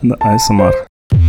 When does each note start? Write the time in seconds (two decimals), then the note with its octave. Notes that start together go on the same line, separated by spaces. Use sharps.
0.21 A5
0.59 C5